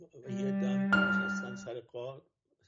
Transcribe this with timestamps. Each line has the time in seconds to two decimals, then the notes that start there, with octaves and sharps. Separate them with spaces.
0.24 G3
0.93 F6